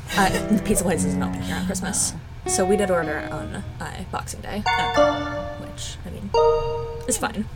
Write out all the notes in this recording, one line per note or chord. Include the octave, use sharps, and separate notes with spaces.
E3 G3
F#2
F#4
D#4
A#4 F#5 C6 C#6 A6
D4 D5 F5 A5
A#4 D#5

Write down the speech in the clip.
uh, the pizza place isn't open here on Christmas, Oh. so we did order on uh, Boxing Day. Okay. which I mean, is Yeah, fine.